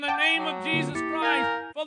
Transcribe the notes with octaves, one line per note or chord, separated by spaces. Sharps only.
F#5 G5 A5 D6
F#3
D3 A#3 F4
E4 G4 A6 C#7
A#4 F5 G#5
G6